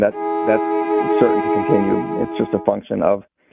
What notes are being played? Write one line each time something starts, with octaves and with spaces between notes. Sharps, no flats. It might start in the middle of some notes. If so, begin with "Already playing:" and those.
E4 G#4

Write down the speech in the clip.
That's that's certain to continue. It's just a function of